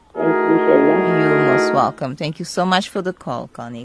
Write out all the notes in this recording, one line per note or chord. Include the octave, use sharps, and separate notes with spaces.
A3 D#4 E4 F#4 G#4 A#4